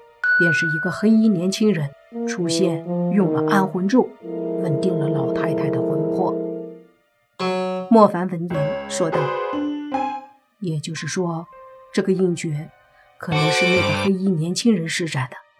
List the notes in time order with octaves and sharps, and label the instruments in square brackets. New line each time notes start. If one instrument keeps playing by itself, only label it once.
[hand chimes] F#6
[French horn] A#3
E3
F3
D#3
[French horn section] F3 G#3 B3 E4 A4 A#4
[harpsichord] F#3
[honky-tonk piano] C#2 C#5
F#4 G#4 B4 C5 D5
D4
C4 G#5
[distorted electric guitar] F#4 [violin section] A4 C5 D6
[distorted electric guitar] G2